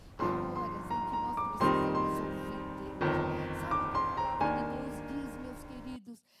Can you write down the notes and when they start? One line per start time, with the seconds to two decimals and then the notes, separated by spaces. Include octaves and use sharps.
0.19 G1 G2 F3 C6
0.55 C6
0.91 A#5
1.13 A#5
1.37 D6
1.60 F2 D#3 G3 C4 D#4 C6
1.95 C6
3.01 G1 F2 D#3
3.71 D6
3.95 C6
4.17 A#5
4.41 D#2 D#3 A#3 D4 G#5